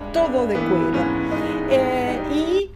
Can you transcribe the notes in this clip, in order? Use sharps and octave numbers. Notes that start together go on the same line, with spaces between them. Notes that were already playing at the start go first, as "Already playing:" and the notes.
Already playing: G2 G#3
G2
E3 B3
G#2 C#4
G#3 D#4
G#2
G3 D#4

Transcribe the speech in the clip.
todo de cuero. Eh, y